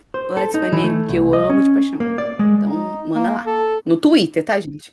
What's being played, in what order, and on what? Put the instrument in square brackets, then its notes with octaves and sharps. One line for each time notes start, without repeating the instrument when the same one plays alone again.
[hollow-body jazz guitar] C5
A4
D#4
E3
A3
C2
D#5
C#4
A#3
D5
G#3
[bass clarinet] D#4
A#3
A4